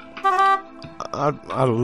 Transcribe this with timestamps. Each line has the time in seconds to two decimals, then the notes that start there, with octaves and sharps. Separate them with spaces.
0.24 G4
0.31 F#4
0.37 G4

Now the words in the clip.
I, I